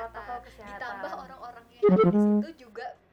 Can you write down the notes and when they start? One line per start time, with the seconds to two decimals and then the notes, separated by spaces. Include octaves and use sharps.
1.83 G#4
1.90 F#3
1.97 A4
2.05 F3
2.12 G#3